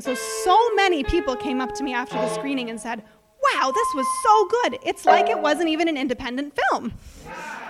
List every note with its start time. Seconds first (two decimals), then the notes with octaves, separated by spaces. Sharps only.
0.05 A3 C5
1.04 G#4
2.11 E3 G#3 A3
3.55 C6
5.07 G#3 F5 F#5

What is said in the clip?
so, so many people came up to me after the screening and said, Wow, this was so good. It's like it wasn't even an independent film.